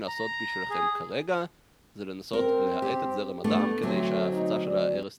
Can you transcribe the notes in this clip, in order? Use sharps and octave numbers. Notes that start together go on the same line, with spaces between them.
A#5
G#4
C4 A#4
G4
A3 B3 D4
D2 F#3 A3 C4
D#4
D5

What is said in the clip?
לעשות בשבילכם כרגע, זה לנסות להאט את זרם הדם כדי שההפצה של ההרס